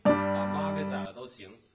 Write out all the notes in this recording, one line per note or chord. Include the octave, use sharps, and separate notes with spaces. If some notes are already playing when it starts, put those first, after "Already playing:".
G2 G3 D5